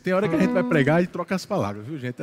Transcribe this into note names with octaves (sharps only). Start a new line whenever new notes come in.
E3
D#4
B3